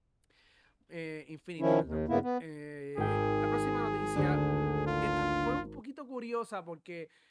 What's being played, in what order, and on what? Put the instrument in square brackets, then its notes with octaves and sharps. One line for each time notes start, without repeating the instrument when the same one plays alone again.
[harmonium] D#3 F3 C#4 E4
D#2
G2 C#3 A#3 B3 E4
B3
[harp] G#1 G5 [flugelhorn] G#4
[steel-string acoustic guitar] D2 D3 D4
[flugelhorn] F4